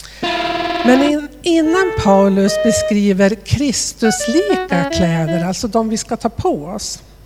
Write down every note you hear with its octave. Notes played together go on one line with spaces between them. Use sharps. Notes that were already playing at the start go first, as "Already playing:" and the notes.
E4 F4
A4
D#5
F#5
D5
F#4
C#4
E4
E4